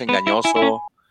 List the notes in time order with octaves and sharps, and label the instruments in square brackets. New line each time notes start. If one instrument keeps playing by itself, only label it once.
[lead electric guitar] B3 [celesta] B5
[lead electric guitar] E4
[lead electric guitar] E4 [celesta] G#5
[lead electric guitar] E4
C#4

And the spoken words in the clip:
engañoso.